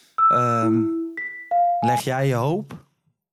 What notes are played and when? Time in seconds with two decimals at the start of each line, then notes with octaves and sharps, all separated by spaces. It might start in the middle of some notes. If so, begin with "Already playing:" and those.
0.18 E6
0.63 E4
1.17 B6
1.51 F5
1.82 G#5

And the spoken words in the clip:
Um, Leg jij je hoop?